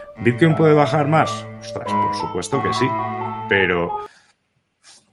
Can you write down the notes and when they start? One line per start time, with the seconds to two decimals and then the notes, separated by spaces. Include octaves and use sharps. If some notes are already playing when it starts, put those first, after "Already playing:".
Already playing: D5
0.16 A2
0.49 G#2 E5
0.84 A2
1.18 D5
1.85 G#2 B4
2.20 A4
2.53 A2 F#4
2.66 F#4
2.76 E4
2.99 F#4
3.21 A4
3.55 G#4
3.89 G#4